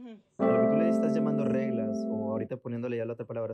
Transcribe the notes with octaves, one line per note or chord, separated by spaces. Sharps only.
G3 A3 C4 G4 E5